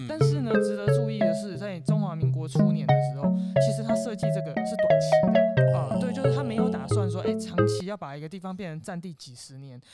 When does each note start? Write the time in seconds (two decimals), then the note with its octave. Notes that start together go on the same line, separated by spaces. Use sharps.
0.21 C#3 A4
0.50 A4
0.54 G#3 G#4 C5
0.87 C#3 A4 C#5
1.21 G#3 C#5 E5
1.55 C3
1.89 D#3 G#3
2.22 C3
2.55 D#3 G#3
2.89 C#3 D#5 F#5
3.23 F#3 A3
3.56 C#3 C#5 E5
3.89 F#3 A3 C#5 E5
4.23 D#3 C#5 E5
4.57 F#3 A3 D#5 F#5
4.79 D#5
4.90 D#3 C#5 E5
5.12 D#5 F#5
5.23 F#3 A3
5.35 C#5 E5
5.57 C3 C5 D#5
5.91 F#3 A3
6.24 C3 A4 C#5
6.58 F#3 A3 A4
6.91 A2 G#4
7.25 F#3 A3 A4
7.58 A2 G#4 C5